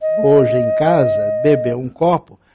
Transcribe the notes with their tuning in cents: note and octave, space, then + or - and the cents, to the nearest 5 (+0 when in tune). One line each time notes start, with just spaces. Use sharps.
D#5 +5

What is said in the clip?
hoje em casa beber um copo